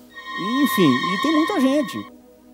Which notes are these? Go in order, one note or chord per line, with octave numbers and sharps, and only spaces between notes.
C6 C#6 A#6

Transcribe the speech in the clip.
E, enfim, e tem muita gente.